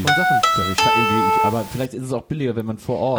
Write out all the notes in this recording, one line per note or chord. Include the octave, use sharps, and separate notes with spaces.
F#5
E5
A4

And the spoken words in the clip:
von Sachen. Ja, ich war irgendwie, ich, aber vielleicht ist es auch billiger, wenn man vor Ort.